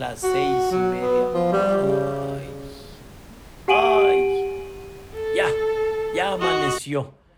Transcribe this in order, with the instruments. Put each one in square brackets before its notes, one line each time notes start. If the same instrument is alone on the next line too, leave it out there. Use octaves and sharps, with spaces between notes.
[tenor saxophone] F#4
F#3
B3
F3
G3
C#3
[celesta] G4 F#5 G#5 D7 D#7 F#7
[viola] A4
F#4 D#5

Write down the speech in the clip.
las seis y media. ¡Ay! ¡Ay! Ya, ya amaneció.